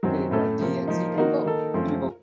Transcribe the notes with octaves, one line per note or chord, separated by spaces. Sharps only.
F#2 D#3 F#3 C4 F#4
A2 A3 C#4 A4
C3 F3 A#3
F3 A#3 D#4
D#3 A#3 D#4 F#4 A#4
D#3 A#3 D#4 A4
F#2 F3 A3 C4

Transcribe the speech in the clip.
FadeRouteDNZ, and you vote, and you vote,